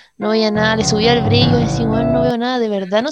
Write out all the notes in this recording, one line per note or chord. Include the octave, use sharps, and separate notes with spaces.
F4
F1
C#2
C#2
G#2
A1
F#6
E5
G#4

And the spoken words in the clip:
no veía nada, le subía el brillo, así, bueno, no veo nada, de verdad no